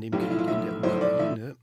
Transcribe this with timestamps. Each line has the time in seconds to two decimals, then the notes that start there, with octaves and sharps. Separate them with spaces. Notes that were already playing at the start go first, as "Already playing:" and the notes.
0.12 B1 A2 F3 G4
0.22 F4
0.30 E4
0.39 F4
0.48 B1 A2 F3 E5
0.83 B1 A2 F3 C5
1.01 D5
1.19 A2 F3 E5